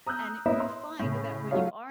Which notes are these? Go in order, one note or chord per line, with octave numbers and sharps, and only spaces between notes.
A#5 D#6 E6 F#6 G6
A#3 C#4 E4 B4 D#5 E5
C6
A2 C#3
F#3 A3 D#4 F4 C#5 F5